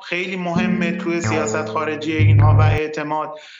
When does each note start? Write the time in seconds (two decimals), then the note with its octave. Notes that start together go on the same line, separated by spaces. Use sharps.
0.56 F#3 A3
1.24 A2
2.19 D2 G#2
2.39 E1